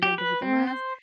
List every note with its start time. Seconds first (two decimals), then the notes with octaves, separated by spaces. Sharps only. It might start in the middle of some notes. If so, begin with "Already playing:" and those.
0.03 G4
0.18 B4
0.42 C4
0.67 C5